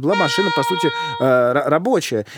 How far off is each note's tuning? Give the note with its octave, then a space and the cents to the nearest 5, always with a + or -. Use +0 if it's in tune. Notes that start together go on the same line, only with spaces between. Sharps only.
A#4 +20
A#4 +10